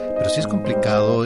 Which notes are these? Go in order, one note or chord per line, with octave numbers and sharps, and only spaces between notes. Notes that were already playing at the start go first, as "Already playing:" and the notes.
Already playing: G3 B3 G#4 C5 D#5
D#4
D#5
G#2
C5
G3
C5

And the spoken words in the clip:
Pero sí es complicado